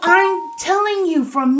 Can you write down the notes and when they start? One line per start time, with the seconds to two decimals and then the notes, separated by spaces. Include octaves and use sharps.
0.07 A#5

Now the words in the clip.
I'm telling you from